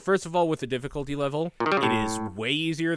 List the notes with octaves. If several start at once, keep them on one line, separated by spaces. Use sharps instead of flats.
A#2
D#3
G3
C#3
A2